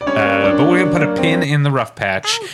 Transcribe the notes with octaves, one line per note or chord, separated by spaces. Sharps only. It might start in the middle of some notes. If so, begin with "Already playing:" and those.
D5
G3 C#4 C#5
A#3
G3 D4 D5
A#3
F#3
A#3
C4